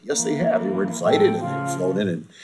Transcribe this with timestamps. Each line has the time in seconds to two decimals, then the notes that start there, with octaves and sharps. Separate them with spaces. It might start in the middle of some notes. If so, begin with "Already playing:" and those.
0.13 E3 A#3
1.05 A2 F#3 A4 G5
1.39 C#3 F3 F4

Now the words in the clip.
Yes, they have. They were invited and they were flown in, and